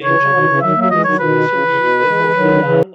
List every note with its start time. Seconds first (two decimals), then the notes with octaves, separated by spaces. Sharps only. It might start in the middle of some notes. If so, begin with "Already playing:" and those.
0.03 C#3 E3 C#5
0.18 C#3
0.32 B2 D#3
0.47 C#3 E3
0.61 D#3 F#3 E5
0.76 F#3 A#3
0.82 E5
0.90 E3 G#3 D#5
1.04 D#3 F#3 C#5
1.19 B2 D#3 B4
1.48 C#3
1.68 C#3
1.77 B2
2.06 E3 G#3
2.34 D#3 F#3
2.63 C#3 E3